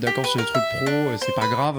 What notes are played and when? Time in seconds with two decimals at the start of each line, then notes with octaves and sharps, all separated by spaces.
0.07 G4
0.24 B4
0.38 A#4
0.54 E5
0.86 D4
1.22 C5
1.41 B4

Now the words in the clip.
d'accord sur des trucs pro et c'est pas grave